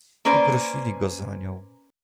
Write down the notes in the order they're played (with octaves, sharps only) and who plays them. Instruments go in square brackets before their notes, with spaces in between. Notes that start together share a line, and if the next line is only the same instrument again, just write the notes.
[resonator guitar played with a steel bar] A#3 C#4 B4 C5 D5